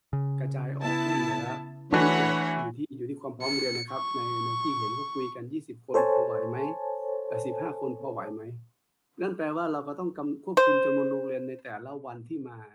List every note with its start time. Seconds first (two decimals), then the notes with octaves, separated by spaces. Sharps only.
0.13 C#3
0.81 B3 E4 A5
1.93 E3 A3 D4 F#4 C#5 F#5 B5
3.42 C#7
3.92 C#6
5.94 A4 C5 C#5 G#5 A5
10.57 C5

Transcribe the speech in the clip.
กระจายออกให้เหลือไม่มากอยู่ที่อยู่ที่ความพร้อมเรียนนะครับ ในในที่เห็นเขาคุยกันยี่สิบคนพอไหวไหมแปดสิบห้าคนพอไหวไหมนั่นแปลว่าเราก็ต้องควบคุมจำนวนโรงเรียนในแต่ละวันที่มา